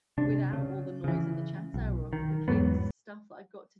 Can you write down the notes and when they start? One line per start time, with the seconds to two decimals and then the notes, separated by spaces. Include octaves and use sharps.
0.18 C3 D4
0.53 C#3
1.04 C#3 E3
1.74 B1
2.13 D#3
2.48 E2 G#2 F#3 B3